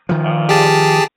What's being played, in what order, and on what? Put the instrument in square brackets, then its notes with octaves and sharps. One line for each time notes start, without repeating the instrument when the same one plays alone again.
[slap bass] D#3 F3
[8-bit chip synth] G4 G#4 A5